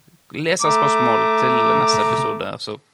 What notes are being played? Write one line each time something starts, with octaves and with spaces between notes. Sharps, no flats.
A3 A#5 D6